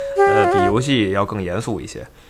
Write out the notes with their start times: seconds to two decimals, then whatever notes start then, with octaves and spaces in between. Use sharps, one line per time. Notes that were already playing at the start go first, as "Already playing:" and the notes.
Already playing: C#5
0.16 G4
0.44 F4
0.52 G4
0.59 F4